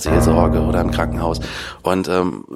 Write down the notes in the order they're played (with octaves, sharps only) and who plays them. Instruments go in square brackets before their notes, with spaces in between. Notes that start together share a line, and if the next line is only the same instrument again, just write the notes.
[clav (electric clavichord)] A#1 D#2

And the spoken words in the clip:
Seelsorge oder im Krankenhaus und ähm,